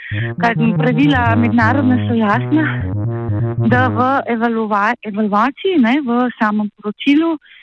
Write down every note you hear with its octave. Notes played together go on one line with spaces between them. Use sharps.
G#2
A#2
F3
D#3
F3
D#3
D#3
D#3
F#2
G#2
G#2
B2
F#2
G#2
A#2
G#2
A#2
A#2
A#2
G#2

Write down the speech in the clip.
kar pravila mednarodne so jasna, da v evaluva evaluaciji, ne, v samem poročilu,